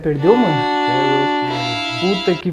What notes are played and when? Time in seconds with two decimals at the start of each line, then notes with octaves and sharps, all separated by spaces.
0.19 D4 F#4
1.47 E4 F5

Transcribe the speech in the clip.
perdeu, mano? Você é louco, mano. Puta que